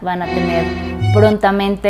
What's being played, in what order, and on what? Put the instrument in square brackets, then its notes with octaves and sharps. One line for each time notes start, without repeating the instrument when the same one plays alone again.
[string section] E2 F3 F#4
[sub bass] G#2 [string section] F#5